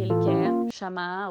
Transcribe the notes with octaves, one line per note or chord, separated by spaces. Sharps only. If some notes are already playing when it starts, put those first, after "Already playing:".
Already playing: A2
E3 F4 A4
C#4 E4 G4
A#3 F4